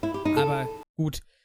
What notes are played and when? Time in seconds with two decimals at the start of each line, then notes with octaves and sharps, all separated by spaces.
0.03 E4
0.14 G4
0.25 D#4
0.37 A4